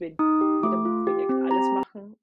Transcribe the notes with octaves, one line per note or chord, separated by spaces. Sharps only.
D#4 D#6
G4
A3 D6
F4
G4
C4
G4 A#5